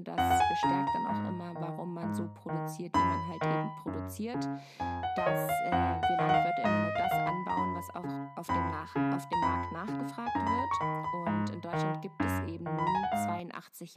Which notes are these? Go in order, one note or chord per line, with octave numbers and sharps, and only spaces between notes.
F2 F#5
F#5
G#5
C#3 A#5
A#5
G#2
D#3
G#2
D#3
F#2 B5
D#3
F#2
C#3
F2 G#5
F#5
D#5
D#3 C#5
F5
F2 F#5
F#5
D#3
F#5
F5
G#2 D#5
F5
F#5
D#3 F5
B5
A#5
F#2 B5
C#3
F2 B5
C#3
A#5
F2 B5
C#3
G#5
F#2 A#5
B5
A#5
C#6
D#3 B5
B5
G#2
D#3
F#2
D#3
B5
A#5
G#5
F#5
G#2 F5